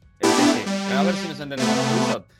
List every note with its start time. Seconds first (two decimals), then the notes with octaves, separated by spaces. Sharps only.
0.23 A3 B3 D4 E4 G4
0.66 G3
1.57 C3 A3 B3